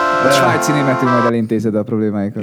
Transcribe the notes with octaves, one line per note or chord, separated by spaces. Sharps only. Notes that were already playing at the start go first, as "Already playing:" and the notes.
Already playing: D4 F4 C5 E5
A3 C4 F4
E4 G4 C5 E5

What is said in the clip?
Ott svájci németül majd elintézed a problémáikat.